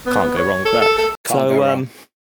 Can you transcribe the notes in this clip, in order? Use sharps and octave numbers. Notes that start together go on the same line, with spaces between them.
B3
B3
C#5
A4
A4
A4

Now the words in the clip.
Can't go wrong with that. Can't so, um,